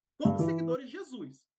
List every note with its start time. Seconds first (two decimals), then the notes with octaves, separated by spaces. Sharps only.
0.25 G2
0.39 E3